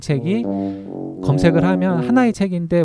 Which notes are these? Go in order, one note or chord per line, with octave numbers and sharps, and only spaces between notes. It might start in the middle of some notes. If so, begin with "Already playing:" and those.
A#2
G2
F#1
F#2
B2